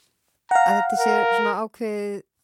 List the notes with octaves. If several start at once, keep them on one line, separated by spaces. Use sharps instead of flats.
F5 F#5 A#5
A#4